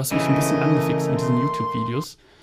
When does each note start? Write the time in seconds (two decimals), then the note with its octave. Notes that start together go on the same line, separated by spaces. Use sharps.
0.11 C#3 E3 A3 A#4 D#5
1.18 C6